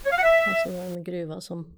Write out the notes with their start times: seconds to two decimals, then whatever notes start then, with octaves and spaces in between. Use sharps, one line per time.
0.05 C#5
0.11 F5
0.17 F#5
0.23 E5